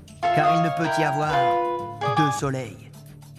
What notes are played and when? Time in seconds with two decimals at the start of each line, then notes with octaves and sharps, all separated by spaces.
0.23 F4 A4 E5
0.43 C#5 D#5 F5 D#6
0.84 E4 A#4 G5
1.30 F4 B4
2.01 G#4 D5 D#6
2.17 G#5 D6